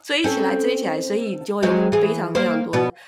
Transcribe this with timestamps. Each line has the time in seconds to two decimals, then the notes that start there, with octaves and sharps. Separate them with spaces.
0.24 C4 C#4 A4
1.63 F#3 G#3 C4
1.92 E3 G#4
2.35 A#3 C5
2.73 B2 B3 D4